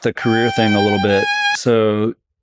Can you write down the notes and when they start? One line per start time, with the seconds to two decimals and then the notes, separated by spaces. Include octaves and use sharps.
0.21 G5
1.10 G#5